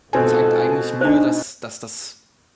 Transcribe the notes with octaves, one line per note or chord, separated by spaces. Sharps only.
G#2 B2 C4 F4 A4 G#5
D4 D#4 C5